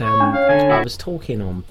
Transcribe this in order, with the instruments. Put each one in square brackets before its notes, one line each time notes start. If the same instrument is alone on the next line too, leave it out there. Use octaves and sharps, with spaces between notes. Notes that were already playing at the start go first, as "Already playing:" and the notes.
[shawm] C#5 [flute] C#6
[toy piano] C#4 D4
[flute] C#5 [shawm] F5
[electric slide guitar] D3 [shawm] G#5
[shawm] E4 [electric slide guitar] F#4